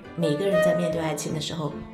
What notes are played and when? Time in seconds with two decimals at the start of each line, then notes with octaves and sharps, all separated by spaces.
0.21 D5
0.52 D#5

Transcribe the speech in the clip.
每个人在面对爱情的时候，